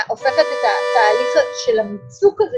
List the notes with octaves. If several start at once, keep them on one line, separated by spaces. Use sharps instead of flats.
B4 D5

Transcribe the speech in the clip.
הופכת את התהליך של המיצוק הזה